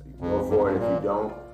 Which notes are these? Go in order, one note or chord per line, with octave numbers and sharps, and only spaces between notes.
F2
G2
F2
G2
G#2
A#2